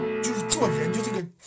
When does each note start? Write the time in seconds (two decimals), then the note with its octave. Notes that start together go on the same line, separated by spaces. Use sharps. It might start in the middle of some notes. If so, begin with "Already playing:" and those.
Already playing: B1 B2 A3
0.61 B2 A3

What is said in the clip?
就是做人，就这个